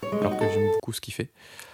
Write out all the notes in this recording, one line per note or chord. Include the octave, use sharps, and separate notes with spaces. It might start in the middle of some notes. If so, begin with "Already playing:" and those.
C#5
G#3
D#4
F#4
A4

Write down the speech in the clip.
alors que j'aime beaucoup ce qu'il fait,